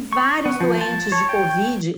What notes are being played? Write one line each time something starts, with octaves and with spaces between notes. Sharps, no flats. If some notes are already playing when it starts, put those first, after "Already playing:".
C#6
B3
F3
A5
C#5
G5